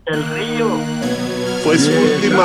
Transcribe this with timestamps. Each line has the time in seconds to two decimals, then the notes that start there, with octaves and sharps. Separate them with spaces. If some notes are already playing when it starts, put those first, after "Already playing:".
0.13 D#3 A#3 F#6
1.01 B2 F#3 B3 G#6
1.46 F6
1.89 D#3 F#3 B3 C#6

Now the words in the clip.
del Río. Fue su última